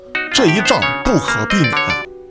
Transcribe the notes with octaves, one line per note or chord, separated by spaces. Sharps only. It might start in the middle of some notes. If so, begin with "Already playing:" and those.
D#4 F#4
F4
A2
G4
B3
C5
C#3 C#5
C#3
A#3
C4 D#5
D5
D3 C#5
D5